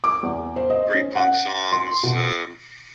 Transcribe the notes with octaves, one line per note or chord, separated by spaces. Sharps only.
D6
E2
C5
D#5
C#4
F#5
C6
B2